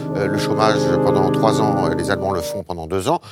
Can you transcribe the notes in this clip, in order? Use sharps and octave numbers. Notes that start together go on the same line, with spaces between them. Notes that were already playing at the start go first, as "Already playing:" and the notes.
Already playing: C3 D#3 G#3 D4
G#4 C5
A#4 D5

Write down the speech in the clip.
euh, le chômage pendant trois ans, les Allemands le font pendant deux ans.